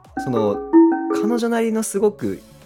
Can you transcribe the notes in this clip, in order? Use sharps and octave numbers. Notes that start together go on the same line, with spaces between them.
C#4
G#4
C#4
E4
C#4
G#4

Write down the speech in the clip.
その彼女なりのすごく